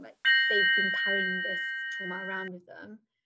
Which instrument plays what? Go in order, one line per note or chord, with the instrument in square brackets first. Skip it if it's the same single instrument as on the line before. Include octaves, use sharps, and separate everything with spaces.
[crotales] G6 A#6 C7 F#7